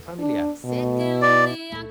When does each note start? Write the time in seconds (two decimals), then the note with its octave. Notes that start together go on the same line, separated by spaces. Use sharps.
0.20 D4
0.65 B2
1.22 D5